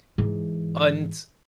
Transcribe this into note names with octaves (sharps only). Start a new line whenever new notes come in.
G#2 E3